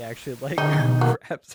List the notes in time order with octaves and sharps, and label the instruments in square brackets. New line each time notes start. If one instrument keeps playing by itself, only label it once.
[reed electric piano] D3 [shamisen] D#4
[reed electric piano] B2 D#3
[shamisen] F#3 A#3